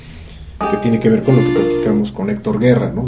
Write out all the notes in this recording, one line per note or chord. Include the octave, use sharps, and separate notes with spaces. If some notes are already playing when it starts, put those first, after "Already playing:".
G#3 G4
D4 F4
A#4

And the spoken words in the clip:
que tiene que ver con lo que platicamos con Héctor Guerra, ¿no?